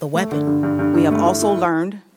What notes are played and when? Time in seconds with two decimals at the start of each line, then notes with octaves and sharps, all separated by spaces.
0.15 A3
0.32 D3
0.47 G2
0.63 G2
0.79 G2
0.94 G2
1.11 A3
1.26 E4
1.42 E4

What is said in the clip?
the weapon. We have also learned